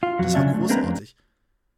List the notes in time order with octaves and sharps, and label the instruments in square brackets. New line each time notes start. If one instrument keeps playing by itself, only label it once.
[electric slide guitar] F4
F2 F#3
C#3 C#4 D4 E5
A3
G#3 A#3 C4 D4 B4 A#5
F2